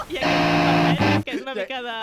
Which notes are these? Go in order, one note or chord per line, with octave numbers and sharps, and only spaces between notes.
E3 D4 F4 D#5
G#2 G3 D4 D#4